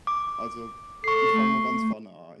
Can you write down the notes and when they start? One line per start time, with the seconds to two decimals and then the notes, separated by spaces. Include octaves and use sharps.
0.07 D6
1.04 A4 C#6 C7
1.32 A3